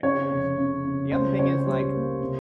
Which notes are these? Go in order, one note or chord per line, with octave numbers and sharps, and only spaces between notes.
C#3 C#5
F1
C#3
C#3
C#2 C5
C#2 C#5
G3 C5
A#3
C3